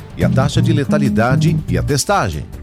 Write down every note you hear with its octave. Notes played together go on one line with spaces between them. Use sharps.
D#1 B2 F3 G#3
A#2 F#3
G#3
G2 D#3
A#1